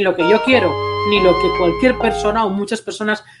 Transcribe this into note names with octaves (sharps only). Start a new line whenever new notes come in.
A#4 D#5 F6
G2 G#4 D5 G#5 C6
A1 F#4 C#5
C#7
F5 G5